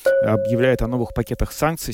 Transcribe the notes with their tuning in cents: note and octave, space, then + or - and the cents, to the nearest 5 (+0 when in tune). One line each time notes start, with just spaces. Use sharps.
C#5 -45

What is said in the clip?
объявляют о новых пакетах санкций.